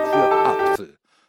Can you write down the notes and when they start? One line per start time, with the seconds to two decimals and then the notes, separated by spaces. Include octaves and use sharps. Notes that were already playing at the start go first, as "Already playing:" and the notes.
Already playing: D#4 G4 D#5 A5
0.13 G4 G5
0.31 A4 A5
0.59 G4 G5